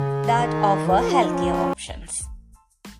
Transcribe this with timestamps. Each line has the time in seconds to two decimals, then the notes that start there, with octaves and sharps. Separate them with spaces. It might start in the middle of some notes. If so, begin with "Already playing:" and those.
Already playing: C#3 G#4
0.38 D#3
0.86 F3 A#4
0.99 A#4
1.10 F4
1.22 D#4
1.34 C#4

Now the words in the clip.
that offer healthier options.